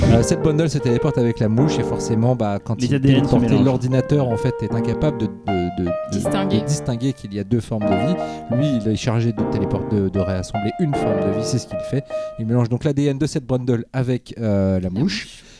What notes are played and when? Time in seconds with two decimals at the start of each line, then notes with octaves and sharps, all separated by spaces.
0.02 A2 G3 A#3 D5
0.21 C5
0.41 A4
0.79 A#4
0.89 A4
0.97 A#4
1.58 D2 D3 G3 A#3
3.13 F2 C3 G3 A#3
3.92 C5
4.31 A#4
4.70 A#2 G3 A#3
5.48 F5
5.86 D#5
6.25 D2 D3 A3 D5
7.81 D#2 D#3 A#3 D#5
7.91 F5
8.00 D#5
8.15 D#5
8.20 F5
8.52 D5
8.59 D#5
9.37 D2 C3 D#3 A#3
10.15 D#5
10.54 F5
10.93 D#2 D3 F3 A3 F5
11.02 D#5
11.10 D5
11.18 D#5
11.32 D#5
11.71 D#5
12.10 D#5